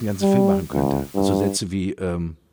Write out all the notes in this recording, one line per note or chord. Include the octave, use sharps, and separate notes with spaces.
G3
C#2
G2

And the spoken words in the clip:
einen ganzen Film machen könnte. Also Sätze wie, ähm,